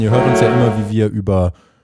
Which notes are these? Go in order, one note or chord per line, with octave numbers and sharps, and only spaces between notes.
A2 F#3 A3 A#3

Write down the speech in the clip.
Ihr hört uns ja immer, wie wir über